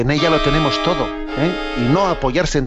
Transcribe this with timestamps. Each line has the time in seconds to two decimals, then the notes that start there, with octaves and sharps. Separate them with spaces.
0.18 D#4 G#4 D#5 E5 D6
1.28 C#4 G#4 A4 D#5 F5